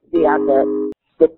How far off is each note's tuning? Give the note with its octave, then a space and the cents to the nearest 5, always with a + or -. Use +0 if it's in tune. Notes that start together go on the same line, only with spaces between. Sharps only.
C4 +0 D#4 +0 G#4 -20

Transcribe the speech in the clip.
the other the